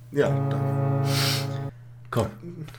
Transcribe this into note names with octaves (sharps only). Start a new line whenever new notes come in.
A2 C#3